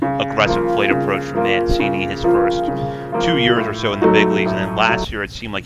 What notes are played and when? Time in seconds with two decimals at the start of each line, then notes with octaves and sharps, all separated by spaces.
0.02 C#3
0.46 F3 A#3 F4
0.91 C#3
1.35 F3 A#3 F4
1.79 C#3
2.23 F3 A#3 F4
2.68 C#3
3.12 F3 A#3 F4
3.56 A2
4.01 F#3 A3 D#4 F#4
4.46 A2
4.89 F#3